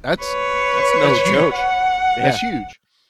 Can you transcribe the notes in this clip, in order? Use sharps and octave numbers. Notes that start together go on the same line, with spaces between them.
B4 C#5
F#5